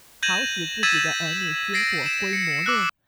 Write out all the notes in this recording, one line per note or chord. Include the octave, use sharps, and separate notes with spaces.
G6 G#6 A#6 D#7 E7 F#7
E6 G#6 A6 B6 D#7 E7
A6 A#6 C7 D7
E7
C#7
D6 E6 F#6